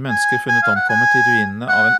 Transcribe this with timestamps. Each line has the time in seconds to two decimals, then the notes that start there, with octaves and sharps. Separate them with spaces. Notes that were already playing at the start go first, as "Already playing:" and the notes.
0.09 G#5
0.49 G#5
0.63 F5
0.76 F#5
0.89 G#5
1.69 F#5